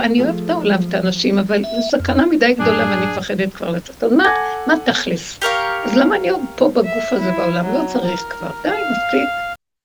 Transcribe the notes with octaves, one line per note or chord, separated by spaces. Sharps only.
F3 A3 F4 G#4
E5
F2
F#2 A2 F#3 D4 G#4
A4 F#5 G#5 D6 G#6 A#6
G4 A#4 C#5 F5
E5
E4
F#3
A#4
F5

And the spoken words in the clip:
אני אוהבת את העולם ואת האנשים, אבל זו סכנה מדי גדולה ואני מפחדת כבר לצאת. אז מה, מה תכלס? אז למה אני עוד פה בגוף הזה בעולם? לא צריך כבר, די, מספיק.